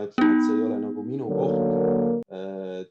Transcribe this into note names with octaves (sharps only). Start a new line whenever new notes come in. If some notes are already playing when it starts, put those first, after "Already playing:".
B3 D#4
D3 F#3 A#3